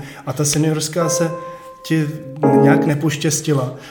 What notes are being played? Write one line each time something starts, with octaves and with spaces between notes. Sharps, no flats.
C5
A3 C#4 D#4 G#4 A#4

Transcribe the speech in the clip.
a ta seniorská se ti nějak nepoštěstila.